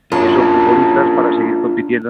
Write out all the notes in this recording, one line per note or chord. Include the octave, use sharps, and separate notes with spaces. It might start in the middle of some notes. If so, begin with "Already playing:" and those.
F#2 D4 F4 C#5 A5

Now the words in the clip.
que son futbolistas para seguir compitiendo